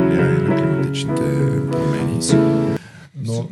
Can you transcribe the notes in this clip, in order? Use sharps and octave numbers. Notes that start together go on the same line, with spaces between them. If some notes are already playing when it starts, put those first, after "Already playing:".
Already playing: C#3 F#3 C#4 E4
C#3
F#3 C#4 E4
C#3
E3 B3 E4
C#3
E3 B3 E4
E2
C#3 E3 A3 E4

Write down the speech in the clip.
влияние на климатичните промени. Но,